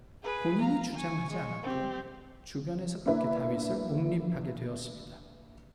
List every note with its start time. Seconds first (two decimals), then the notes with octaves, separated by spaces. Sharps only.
0.23 G#4 B4
0.62 F5 A#5
0.95 G#5 C#6
1.31 G#3 C#6
1.63 C4 G4
3.06 A#3 D4 E4 B4